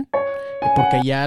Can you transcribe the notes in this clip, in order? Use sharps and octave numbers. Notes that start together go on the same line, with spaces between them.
C#5
G#5
F#5